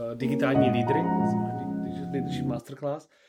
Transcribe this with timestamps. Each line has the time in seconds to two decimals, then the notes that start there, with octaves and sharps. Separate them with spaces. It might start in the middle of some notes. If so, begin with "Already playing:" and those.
0.21 A#3 C#4
0.54 A#2 D#5 F#5
0.87 F3 G#3 C#4 F#5 A#5
1.03 F#5 A#5
1.20 A#2 D#5 F#5
1.53 F3 G#3 C#4
1.85 F2
2.18 C#3 F#3 B3 D#4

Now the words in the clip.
digitální lídry, já jsem Digital Leadership Masterclass.